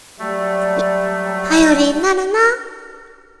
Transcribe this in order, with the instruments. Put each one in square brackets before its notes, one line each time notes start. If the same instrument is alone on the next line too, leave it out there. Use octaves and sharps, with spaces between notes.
[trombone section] F#3 G3 [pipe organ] A3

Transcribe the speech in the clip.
次。頼りになるな。